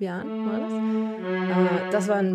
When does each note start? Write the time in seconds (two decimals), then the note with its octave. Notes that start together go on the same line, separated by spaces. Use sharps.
0.21 A3
1.23 F#3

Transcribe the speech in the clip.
Jahren war das, äh, das war ein